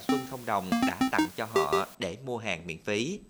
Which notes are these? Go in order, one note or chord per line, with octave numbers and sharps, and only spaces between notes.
C4
A#3
C4
C4
D#4
G4
G4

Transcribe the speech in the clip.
Xuân Không Đồng đã tặng cho họ để mua hàng miễn phí.